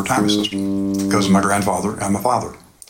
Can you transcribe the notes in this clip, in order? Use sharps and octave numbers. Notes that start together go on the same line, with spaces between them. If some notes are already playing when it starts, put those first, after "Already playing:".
G#2
G2